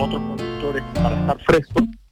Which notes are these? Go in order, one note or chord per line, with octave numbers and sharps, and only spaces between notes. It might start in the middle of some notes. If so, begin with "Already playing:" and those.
Already playing: E2 B2 A3 G4
B2 A3 F4
F2 D3 F3 D4